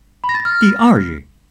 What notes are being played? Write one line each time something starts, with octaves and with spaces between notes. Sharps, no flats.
B5
A#6
A6
A#6
F6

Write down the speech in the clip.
第二日，